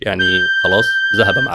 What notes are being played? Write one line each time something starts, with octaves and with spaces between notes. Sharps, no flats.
G6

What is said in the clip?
يعني خلاص ذهب مع